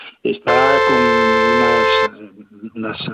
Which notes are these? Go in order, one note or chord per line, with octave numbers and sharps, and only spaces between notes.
A4 C5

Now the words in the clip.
está con unas, unas